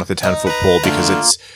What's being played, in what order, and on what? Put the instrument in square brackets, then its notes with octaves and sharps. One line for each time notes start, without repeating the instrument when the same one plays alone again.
[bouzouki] D#4
[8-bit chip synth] B4 A#5
[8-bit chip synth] D3 A3 [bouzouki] A#3 F4